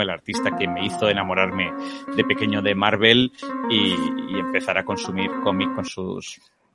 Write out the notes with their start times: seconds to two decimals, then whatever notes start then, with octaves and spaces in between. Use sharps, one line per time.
0.34 A#3
0.38 C4
0.52 F3
0.67 F3
0.80 F#3
0.93 F3
1.23 F#3
1.37 A#3
1.52 C4
1.66 C#4
2.08 C#4
2.22 C4
2.36 C#4
3.43 C#4
3.49 C4
3.64 A#3
3.77 A#3
3.92 C4
4.34 C4
4.90 A#3
5.04 F#3
5.19 A#3
5.28 C#4
5.32 C4
5.47 C#4
5.61 C4